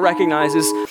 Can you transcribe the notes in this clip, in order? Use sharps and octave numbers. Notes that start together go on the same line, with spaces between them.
D#4 B5
D#4
G#4 B5
D#4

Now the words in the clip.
recognize is